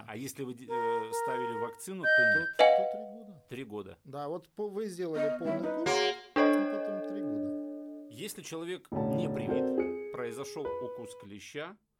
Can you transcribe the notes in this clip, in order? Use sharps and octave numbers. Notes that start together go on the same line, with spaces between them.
A#4
A#4
D#5 G6
B4 D#5 F5 F#5 G#5
B3 D#5
G3 E4 C#5 E5
D#4 B4
A#3 F#4 G#4 C#5 F#5 C6 D7
D4 A4 C#5 D#5
E1 A2 D3 A3 C#4 A5
C4 F#4 A4 A#4 C5 D5
G#4 C#7
B4